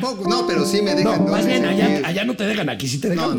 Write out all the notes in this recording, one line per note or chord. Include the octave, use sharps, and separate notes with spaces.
F4
G3
D4
G3
F4
G3